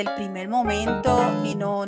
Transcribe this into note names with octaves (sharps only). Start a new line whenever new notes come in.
C#4 D5 F5
D#2 G#4 G5
D2 G3 D#4 A#4 F#5 E6
F2 C#3 G#3 D4 A4 C#5 E5
D#3 F3 G#4 A4 B4 F5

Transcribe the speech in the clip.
el primer momento y nos,